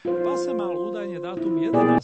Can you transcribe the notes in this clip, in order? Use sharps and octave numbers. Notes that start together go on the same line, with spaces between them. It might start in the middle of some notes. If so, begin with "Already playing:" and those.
F4 C5
E4
B2 A#3 E4 G4 G#4 D5